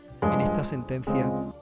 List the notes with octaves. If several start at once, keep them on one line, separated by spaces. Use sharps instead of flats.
G2 F3 G#3
C#3 G#3 C4 F4